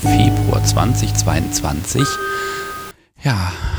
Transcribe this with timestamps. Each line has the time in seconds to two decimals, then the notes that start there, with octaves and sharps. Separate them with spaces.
0.03 G#1 G#2 D4 F#5
1.97 G4 D#6 G6